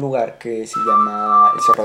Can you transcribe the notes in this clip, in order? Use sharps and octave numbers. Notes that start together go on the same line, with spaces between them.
E6
D6
E6
E6
D6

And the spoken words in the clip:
lugar que se llama el Cerro